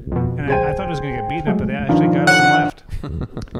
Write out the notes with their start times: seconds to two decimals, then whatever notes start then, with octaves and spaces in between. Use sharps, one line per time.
0.12 F2 B2
0.48 C2 G#4 C5 G5 G#6 D#7
1.47 F#3 G#3 A3
1.89 G2 D#3 F3
2.27 A4 C#5 F#5